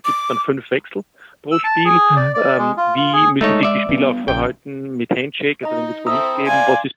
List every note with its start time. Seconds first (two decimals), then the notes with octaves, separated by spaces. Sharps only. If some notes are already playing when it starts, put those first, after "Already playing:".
0.05 D6
1.51 E6
1.64 A5
1.85 G#4
2.16 D5
2.35 D5
2.58 G#3
2.77 F4
2.96 F4
3.13 G#4
3.41 G#3 A3 D#4 C#5
3.63 D5 E5
3.89 G3 B3
4.28 A#1 C#3 G5
5.63 D#4 D#5 A#5
6.07 C4 E4 A4 C5 A#5 D#6 E6
6.47 D5 F5 G#5 C6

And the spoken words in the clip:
gibt es dann fünf Wechsel pro Spiel? Mhm. Ähm, wie müssen sich die Spieler auch verhalten mit Handshake? Also den wird es wohl nicht geben. Was ist